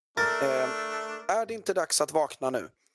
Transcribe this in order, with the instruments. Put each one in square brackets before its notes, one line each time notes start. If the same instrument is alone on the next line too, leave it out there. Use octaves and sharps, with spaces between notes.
[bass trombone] A3 [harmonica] D4 [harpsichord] A#4 [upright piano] A6